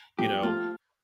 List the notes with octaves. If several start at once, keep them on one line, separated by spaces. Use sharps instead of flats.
F3 G4
A3 F4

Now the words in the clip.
you know,